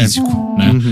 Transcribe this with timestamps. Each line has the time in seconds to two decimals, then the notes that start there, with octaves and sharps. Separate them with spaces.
0.16 C4
0.25 B3
0.33 A3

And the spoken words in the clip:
físico, né?